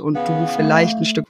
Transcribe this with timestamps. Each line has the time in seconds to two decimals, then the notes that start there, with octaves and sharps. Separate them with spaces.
0.15 C#3 E3 B3 F5
0.59 A3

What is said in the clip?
und du vielleicht ein Stück